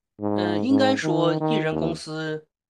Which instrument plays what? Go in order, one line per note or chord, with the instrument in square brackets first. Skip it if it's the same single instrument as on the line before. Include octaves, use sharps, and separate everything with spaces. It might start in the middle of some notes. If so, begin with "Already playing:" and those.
[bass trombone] G#2
G#2
D#3
D#3
D#2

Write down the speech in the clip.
呃，应该说艺人公司